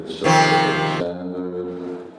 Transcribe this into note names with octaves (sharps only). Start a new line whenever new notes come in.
C3 D#3 F3